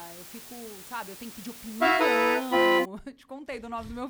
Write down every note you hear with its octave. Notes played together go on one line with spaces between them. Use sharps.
E4 F#4 E5 F5
E4 A4 B4 A#5 D#6
C4 F4 B5